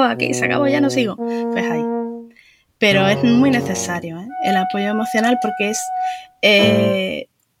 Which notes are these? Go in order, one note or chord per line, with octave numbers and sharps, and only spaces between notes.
B2
A#3
F#2 A#2 C#3
F#5
A2 A3 E4 C5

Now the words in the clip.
aquí, se acabó, ya no sigo. Pues ahí. Pero es muy necesario ¿eh? el apoyo emocional porque es... Eh,